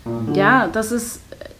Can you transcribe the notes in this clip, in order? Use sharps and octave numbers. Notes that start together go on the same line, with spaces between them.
A#2
A2
D3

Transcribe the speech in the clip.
ja, das ist,